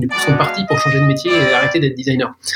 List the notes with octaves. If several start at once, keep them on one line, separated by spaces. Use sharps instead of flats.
G#3 B3 D4 F#4 D5
F5
D#5
G3 C4 E4 G4 D5